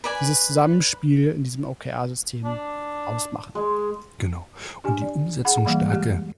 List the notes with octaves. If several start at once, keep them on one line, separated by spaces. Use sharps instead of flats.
B4 D5 G#5
D4
G#3
D4 G4 G#5
D5
G#4 F#5 B5
E3 G3 A#3 F#5 B5
G#3 G4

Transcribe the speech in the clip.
dieses Zusammenspiel in diesem OKR-System ausmachen. Genau. Und die Umsetzungsstärke